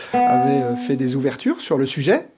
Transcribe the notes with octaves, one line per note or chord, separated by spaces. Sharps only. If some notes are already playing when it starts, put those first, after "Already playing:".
B3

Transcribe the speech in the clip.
avait euh, fait des ouvertures sur le sujet.